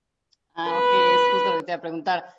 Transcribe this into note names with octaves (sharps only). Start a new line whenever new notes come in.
B4